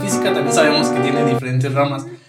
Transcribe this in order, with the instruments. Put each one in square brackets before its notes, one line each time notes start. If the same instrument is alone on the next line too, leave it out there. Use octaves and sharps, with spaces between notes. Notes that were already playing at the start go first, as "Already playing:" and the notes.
Already playing: [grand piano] D4
B2
G4
A#3
D4
B2
G4
A#3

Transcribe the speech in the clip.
física también sabemos que tiene diferentes ramas.